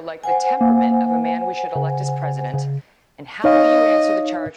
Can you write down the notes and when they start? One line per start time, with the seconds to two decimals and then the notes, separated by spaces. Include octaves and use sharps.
0.24 C5 F#5 G#5
0.61 A#3
1.75 C#3
2.54 C#3
3.44 D#4 C#5 D#5 F5